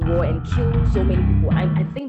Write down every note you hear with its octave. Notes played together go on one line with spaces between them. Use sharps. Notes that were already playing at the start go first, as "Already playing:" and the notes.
E1 D2
F#1 E2
A1 D#2
C#2 C#3 A#3 C4
C2 G2 E3
D#3 E3 G3 A3